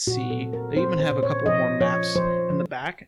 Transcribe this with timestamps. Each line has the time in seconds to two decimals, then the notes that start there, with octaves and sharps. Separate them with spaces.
0.07 A#2 F#4
0.30 A4
0.42 C4
0.53 A#4
0.76 C4 C5
1.00 C5
1.11 A#2
1.23 C#5
1.46 F3 D#5
1.81 F3 C#5
2.15 F3 C5
2.50 F3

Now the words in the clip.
sea. They even have a couple more maps in the back